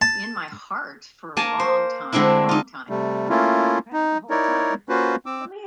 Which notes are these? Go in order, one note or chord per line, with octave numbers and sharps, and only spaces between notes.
A5
A#3 G#5 A5
C5
D3 G#3 C4 D4 E4
D#4 F4
C3 G3 A3
A3 A#3 C#4 E4 F4
D#4
D#4 E4 A#4 C#5 D5
A#3 C#4 F4 F#4 B4 C5
C4 D6 E6